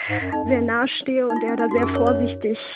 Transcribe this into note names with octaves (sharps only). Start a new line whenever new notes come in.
G#2
F#2
F2 D#4
F#2
D#4
F4
C#4
D#4
F#2 F#4
A#4
G#4
C#5
C#5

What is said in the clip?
sehr nahe stehe und der da sehr vorsichtig